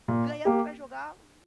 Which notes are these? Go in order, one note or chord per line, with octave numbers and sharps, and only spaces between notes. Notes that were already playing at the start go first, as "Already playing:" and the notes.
A#2
A#3 G4